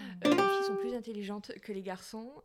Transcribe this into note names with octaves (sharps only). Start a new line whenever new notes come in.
D4
F4
G4